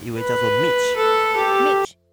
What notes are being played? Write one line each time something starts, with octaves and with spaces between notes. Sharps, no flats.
B4
A4
G4